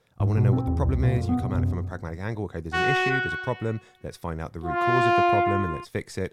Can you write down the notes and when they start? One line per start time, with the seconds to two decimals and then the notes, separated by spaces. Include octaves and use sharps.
0.20 G#2
0.37 B2
0.53 C4
0.67 E2
0.85 C2
1.03 A#2
1.16 F2
1.29 B3
1.42 C3
1.55 F#2
2.73 F#4
4.64 F4